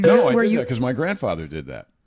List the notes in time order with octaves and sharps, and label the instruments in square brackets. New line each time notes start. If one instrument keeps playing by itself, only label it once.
[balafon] B4